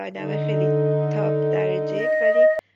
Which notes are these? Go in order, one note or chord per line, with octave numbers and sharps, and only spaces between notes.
D3 D#4
D#5